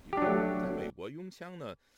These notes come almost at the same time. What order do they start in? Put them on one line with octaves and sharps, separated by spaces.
G4 D4 F#3 A3